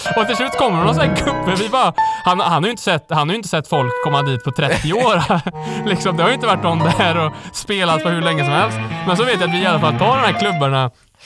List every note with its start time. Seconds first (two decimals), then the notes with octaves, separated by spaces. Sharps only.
0.05 D5 D#5 F5 F#5 A#5 G6
0.33 C#6
0.53 B4 F5 F#5
0.80 E2 D#3
1.00 B1 C#4 D#4 C#5
1.26 G#4 B5
1.98 A5
3.73 B4
5.53 D#3
5.65 A3 F#4
6.52 G#2 C#3 G#3 D#5
6.79 D5 A#5 B5
7.92 D#4
8.22 C#5
8.38 F4
8.60 A2
8.90 E3
9.34 F#4
9.48 G5
9.60 G#3
9.80 A#2
9.98 C#2
10.14 A2
10.35 F5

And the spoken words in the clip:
Och till slut kommer någon så här gubbe, vi bara, han, han har ju inte sett, han har ju inte sett folk komma dit på 30 år. liksom, det har ju inte varit någon där och spelat på hur länge som helst. Men så vet jag att vi i alla fall tar de här klubborna